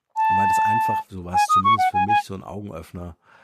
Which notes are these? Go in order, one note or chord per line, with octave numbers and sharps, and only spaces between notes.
A5
G#5
D#6
C#6
F#5
G#5
G#5